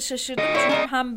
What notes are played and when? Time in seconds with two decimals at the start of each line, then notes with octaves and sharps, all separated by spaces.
0.38 D3 D#5
0.55 D3 C4 E4 C#5
0.69 C#4 D4 E4 A#4 D#5